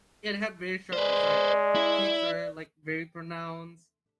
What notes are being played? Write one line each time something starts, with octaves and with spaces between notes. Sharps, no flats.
G#3 B4 C5 D5
E4